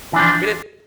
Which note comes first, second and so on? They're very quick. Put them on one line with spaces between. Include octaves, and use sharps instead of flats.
E3 D4 F3